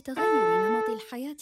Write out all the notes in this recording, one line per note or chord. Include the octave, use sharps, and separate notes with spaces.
A4